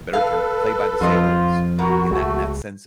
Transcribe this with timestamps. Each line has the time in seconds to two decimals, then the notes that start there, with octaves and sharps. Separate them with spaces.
0.13 A4 B4 F5
1.01 F2 F4 C5 D#5
1.79 B2 F#4 A#4
2.11 C#2 G#3 A3